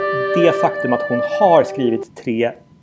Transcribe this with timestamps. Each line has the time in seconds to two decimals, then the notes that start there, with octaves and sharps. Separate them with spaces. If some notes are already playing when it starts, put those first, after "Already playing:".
Already playing: G4 D5
0.74 D5
1.65 G4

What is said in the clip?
det faktum att hon har skrivit tre